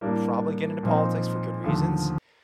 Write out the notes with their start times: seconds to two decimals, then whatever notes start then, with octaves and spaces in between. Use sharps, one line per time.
0.01 A2 G3 A#3 D4
0.83 A#2 F3 C4 D#4
1.64 D#2 D3 F3 A3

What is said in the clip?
probably get into politics for good reasons.